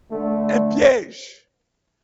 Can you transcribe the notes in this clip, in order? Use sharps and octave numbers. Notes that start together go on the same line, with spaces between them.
D3 A3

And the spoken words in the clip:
un piège